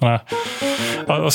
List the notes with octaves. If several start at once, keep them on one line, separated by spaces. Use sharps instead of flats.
A#4
B3
C#4
A#2
D#3
D3